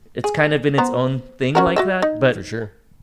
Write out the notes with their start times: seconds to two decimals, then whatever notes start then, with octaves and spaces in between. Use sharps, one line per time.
0.24 G#4
0.78 B3 C5 A#5
1.55 C#4 F#4 A#4
1.76 F#4 D#5 E5
2.02 D#4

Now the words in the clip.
it's kind of been its own thing like that. But For sure.